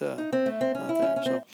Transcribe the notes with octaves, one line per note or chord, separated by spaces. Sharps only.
D#4
C4
A3
C4
C#4
E4
C#4
C#4
C4